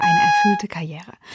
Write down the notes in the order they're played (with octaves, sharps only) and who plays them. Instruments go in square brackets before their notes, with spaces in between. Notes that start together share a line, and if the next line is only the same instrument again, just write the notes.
[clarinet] G#5